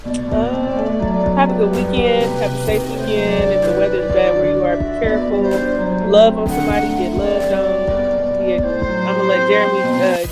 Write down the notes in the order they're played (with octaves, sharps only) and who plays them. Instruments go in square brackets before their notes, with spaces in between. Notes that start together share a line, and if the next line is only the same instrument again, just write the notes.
[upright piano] B2 [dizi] D5
[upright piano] B2
B2
A3
F#3
F#3
[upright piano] G4 [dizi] B4
[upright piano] G3
G4
C3
C3
C3
[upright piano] A3 [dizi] C5 D5
[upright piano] F#3
[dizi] D5
[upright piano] D4
[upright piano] E3 [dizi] C5
[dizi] B4
[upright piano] E3
[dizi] D5
[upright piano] E3
[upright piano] D3 [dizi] D5
[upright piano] F#4
[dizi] E5
[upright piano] F#4
[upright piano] B3 [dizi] D5
[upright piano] G3 [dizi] D5
[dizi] C5
[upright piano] D4
[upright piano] F#3 [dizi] C5 D5
[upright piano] A3
C4
[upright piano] D3 [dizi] F#5
[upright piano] A3
A3
[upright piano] C4 [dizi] D5
[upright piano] G3
G3
B3
B2
B2
[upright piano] A2 [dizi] C5
[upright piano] F#3
G4
C4
C4
B2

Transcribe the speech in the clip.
uh, have a good weekend. Have a safe weekend. If the weather's bad where you are, be careful. Love on somebody. Get loved on. Be a, I'm gonna let Jeremy uh,